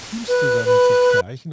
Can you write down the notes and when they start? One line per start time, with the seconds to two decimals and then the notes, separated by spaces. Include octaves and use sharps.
0.28 B4
0.64 B4